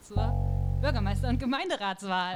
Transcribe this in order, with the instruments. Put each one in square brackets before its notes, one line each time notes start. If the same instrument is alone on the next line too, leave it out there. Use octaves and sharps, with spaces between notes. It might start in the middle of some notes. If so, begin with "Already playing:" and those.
[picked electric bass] F#1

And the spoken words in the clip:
zur Bürgermeister- und Gemeinderatswahl